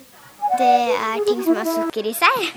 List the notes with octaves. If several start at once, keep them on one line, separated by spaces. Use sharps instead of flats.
G#5
D5 F#5
B4
A4
G#4
G#4
F#4
E4
F#4
E4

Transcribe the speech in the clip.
Det er ting som har sukker i seg.